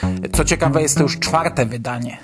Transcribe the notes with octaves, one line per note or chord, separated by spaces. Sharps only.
F#2
G1
C#3
E3
F#2